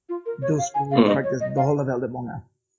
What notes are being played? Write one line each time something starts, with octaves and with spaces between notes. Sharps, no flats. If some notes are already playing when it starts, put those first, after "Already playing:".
F4
A#4
C#5
F5
G#5
F5
D#5
C#5
D#5
F5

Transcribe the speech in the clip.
Då skulle vi Mm. faktiskt behålla väldigt många.